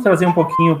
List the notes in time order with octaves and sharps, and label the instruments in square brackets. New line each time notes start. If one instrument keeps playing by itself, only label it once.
[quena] A5
B5
C6